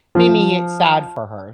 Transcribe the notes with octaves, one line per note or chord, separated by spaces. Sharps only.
F3